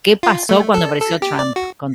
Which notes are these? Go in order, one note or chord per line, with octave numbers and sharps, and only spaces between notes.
F4
A3
A4
A4
G4
D5
F#4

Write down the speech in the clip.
¿qué pasó cuando apareció Trump con